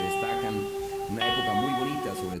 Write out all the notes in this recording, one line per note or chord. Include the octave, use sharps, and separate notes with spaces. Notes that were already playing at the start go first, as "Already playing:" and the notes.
Already playing: G4
F#4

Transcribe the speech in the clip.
destacan. Una época muy bonita, sobre